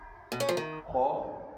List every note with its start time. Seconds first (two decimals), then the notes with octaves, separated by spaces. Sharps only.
0.32 B2
0.40 C#4
0.49 F3
0.57 D#3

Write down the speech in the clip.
ho